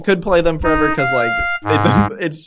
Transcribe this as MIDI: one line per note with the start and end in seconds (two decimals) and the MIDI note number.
0.63 0.92 63
0.98 1.56 77
1.64 2.05 44